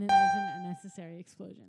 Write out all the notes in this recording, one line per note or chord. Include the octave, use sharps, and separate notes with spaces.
G5